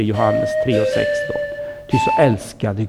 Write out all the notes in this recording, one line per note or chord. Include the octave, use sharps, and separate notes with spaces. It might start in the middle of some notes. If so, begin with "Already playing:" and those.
D#5
C5
D5
A5